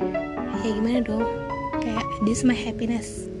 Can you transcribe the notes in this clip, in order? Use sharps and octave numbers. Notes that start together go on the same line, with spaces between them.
F#3
E5
E2
G2
D5
A#4
B5
D#4
C#6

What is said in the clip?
ya gimana dong? Kayak this my happiness.